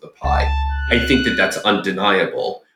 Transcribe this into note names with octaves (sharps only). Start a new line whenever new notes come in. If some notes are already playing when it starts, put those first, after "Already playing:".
C#2 A5
F#6